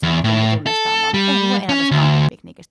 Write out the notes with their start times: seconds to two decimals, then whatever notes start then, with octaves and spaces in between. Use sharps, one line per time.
0.03 E2
0.24 A2
0.67 A4
1.14 G3
1.69 C#4
1.91 D2